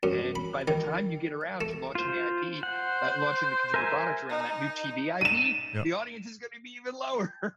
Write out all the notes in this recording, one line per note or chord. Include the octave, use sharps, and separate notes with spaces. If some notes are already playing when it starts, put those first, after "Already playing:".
F#2
B5
D#3
A3
F4 C5
C5 F#5
A#4 E5 G#5
D#4
D#7 E7